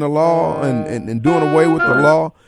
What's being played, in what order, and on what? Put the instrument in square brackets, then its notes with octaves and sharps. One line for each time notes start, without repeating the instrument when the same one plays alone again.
[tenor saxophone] D#3
F#4
[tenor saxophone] F4 [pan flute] F6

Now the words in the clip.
the law and, and, and doing away with right. the law